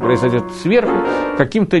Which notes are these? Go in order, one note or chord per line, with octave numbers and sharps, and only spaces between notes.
F#3 D#4 F4 C#5 C6
A#3 C#4 F4 F#4 G#4 A4
B3 D4 D#4 F#4 A#4 C5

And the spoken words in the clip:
произойдет сверху каким-то